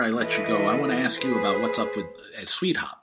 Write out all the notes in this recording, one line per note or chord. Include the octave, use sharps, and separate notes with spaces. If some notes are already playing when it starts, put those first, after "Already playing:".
E3 E4 F4 A4 B4 D#5
G#4 B4 C5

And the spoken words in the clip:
I let you go, I want to ask you about what's up with at SuiteHop,